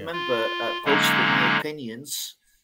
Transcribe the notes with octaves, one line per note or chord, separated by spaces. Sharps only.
F4
D3 F#3 G#3 A#3 C#4 D#4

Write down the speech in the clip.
remember uh, posting my opinions